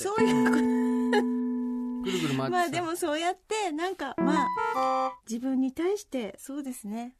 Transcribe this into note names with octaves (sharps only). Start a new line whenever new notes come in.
B3 A4
F#3 E4
B5
A4 A#4
C4 D6